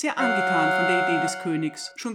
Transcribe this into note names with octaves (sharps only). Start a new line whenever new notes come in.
F#3 F5 F#5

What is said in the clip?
sehr angetan von der Idee des Königs, schon